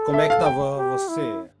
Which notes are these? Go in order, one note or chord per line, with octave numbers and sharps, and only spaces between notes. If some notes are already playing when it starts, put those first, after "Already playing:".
Already playing: A4
E5
F5
G5
G4
E4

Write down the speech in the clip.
Como é que tava você?